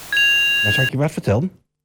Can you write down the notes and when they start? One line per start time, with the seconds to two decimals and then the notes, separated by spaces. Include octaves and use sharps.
0.13 G#6 F7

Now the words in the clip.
Dan zal ik je wat vertellen.